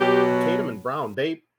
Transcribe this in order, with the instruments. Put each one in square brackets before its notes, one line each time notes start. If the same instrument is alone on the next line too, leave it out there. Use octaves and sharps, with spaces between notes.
[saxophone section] B2 F#3 G4